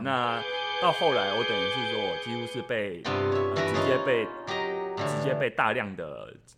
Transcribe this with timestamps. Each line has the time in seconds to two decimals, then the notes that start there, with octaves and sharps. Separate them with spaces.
0.16 G#4 B4 G#5 D6 G6 C#7
3.04 G2 C3 B3 F4 B4 G5
3.32 C#5 E5
3.56 G2 E3 E4 A#4 B4 A#5
3.74 C#4 D#4 F4 G#4 C#5
4.47 F#3 G4 A#4 D#5 A#5
4.97 A2 D3 E3